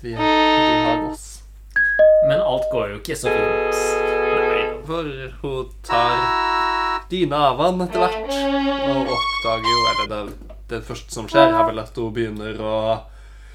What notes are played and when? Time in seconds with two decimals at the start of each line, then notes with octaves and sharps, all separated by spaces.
0.16 D#4 A4
1.76 G#6
1.99 D#5
3.24 B2 G#4 A4
5.89 E4 F#4 A#5 E6
7.92 A3
8.27 C#4
9.09 C#6
9.64 C6
11.33 E4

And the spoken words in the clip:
Vi, vi har oss. Men alt går jo ikke så fint. Nei, for hun tar dyna av han etter hvert. Og oppdager jo Eller det, det første som skjer, er vel at hun begynner å